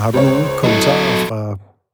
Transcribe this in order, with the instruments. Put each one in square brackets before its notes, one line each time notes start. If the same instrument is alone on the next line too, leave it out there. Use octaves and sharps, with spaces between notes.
[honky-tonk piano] C#2 C5 C#5
[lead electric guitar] F#3 A4 [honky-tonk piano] E4 D#5